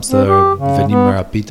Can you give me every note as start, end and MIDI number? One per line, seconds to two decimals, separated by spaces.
0.10 0.22 60
0.28 0.53 67
0.58 0.85 49
0.91 1.09 59